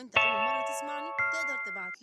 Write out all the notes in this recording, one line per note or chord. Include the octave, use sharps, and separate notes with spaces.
C#5 E5 A5
F6 C7